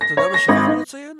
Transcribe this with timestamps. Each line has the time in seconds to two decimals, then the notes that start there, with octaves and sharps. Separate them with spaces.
0.01 A#6
0.17 C#5
0.34 A#6
0.48 G#1
0.67 D#4